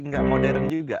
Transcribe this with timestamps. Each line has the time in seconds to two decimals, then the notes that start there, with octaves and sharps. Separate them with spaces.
0.15 C2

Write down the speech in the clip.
nggak modern juga.